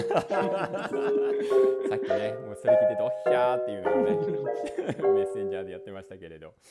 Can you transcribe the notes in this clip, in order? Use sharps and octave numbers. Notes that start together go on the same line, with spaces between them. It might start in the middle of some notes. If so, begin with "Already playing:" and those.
Already playing: A#4
F4 A#4 D5 F#5
C#4 F4 G#4
G4 C5 E5 G5
A4 C5 E5
C5 D#5 G#5
F#4 B4 D#5 F#5
E4 G#4 C5 F5 G#5
F4 A#4 D5 F5
G4 B4 D5 F#5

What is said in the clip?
さっきね、もうそれ聞いてておっひゃーっていうのをね、メッセンジャーでやってましたけれど。